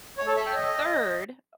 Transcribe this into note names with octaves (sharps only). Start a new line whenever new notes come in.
C#5
A4
E5
G5
D#5